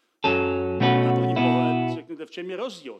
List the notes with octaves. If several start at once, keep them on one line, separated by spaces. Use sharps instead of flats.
F#2 F#3 C#4 A4
B2 A3 C#4 F#4 B4
B2 B3 E4